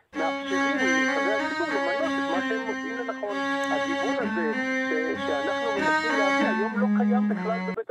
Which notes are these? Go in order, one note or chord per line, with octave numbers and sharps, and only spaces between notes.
C#4
C#4
C4
C#4
D#4
C#4
C#4
C4
C4
C#4
A3
C4
C#4
D#4
C#4
A3
G#3
F#3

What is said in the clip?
מאפשרים לנבחרי הציבור למנות את מה שהם מוצאים לנכון. הגיוון הזה ש, שאנחנו מנסים להביא היום לא קיים בכלל בבית